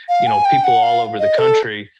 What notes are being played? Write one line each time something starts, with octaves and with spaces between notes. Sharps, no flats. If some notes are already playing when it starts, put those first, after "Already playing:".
F5
G#5
G5
F#5
F5
D#5
A4